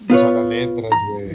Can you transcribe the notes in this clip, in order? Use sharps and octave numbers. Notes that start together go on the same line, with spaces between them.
B3 F4 B4 C#5
A#5